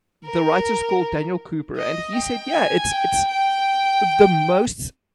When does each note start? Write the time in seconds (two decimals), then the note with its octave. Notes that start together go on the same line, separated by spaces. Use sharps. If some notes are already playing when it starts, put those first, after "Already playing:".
0.25 A#4
1.77 D#5
2.15 G5
2.53 G#5
2.91 G5
3.28 G5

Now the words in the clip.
the writer's called Daniel Cooper, and he said, "Yeah, it's it's the most,